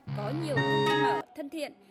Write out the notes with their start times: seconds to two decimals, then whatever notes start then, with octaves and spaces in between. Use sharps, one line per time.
0.08 C#2
0.57 C#3 A#5
0.86 D#4 G#4